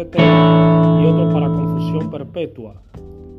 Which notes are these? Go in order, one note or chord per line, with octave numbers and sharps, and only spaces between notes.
A2 E3 D4 E4 A4 C#5